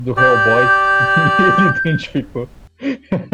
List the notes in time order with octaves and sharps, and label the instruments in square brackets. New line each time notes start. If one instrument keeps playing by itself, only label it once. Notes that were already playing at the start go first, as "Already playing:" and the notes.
[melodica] G4 D5 [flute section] G6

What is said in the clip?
do Hellboy, e ele identificou.